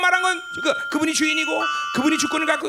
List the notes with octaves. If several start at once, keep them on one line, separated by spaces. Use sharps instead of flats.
F6 G7
E7 F#7
D6 E6 F#6 F#7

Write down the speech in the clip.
말한 건 그, 그분이 주인이고 그분이 주권을 갖고